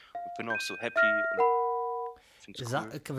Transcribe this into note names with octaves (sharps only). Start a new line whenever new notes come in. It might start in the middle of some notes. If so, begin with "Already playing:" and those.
F5
G6 D#7
E5 F6 A#6
A#4 F#5 B5